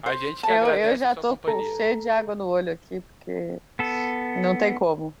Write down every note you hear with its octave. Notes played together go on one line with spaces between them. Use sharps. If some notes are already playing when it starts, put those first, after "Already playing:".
C5
A5
A#4
A4 A#5
B3 A4